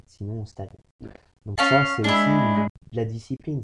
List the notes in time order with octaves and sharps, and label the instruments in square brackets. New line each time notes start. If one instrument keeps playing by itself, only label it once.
[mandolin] C#4 F5 A5
[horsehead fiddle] G#3 [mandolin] D4 E4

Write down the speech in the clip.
Sinon, on stagne. Donc ça, c'est aussi une- la discipline.